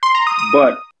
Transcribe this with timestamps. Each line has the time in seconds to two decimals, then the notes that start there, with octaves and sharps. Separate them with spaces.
0.03 C6
0.15 A#5
0.27 D#6
0.39 D#6